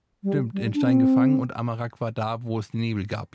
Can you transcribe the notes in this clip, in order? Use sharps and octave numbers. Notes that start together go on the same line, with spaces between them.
G3
G3
D4
C4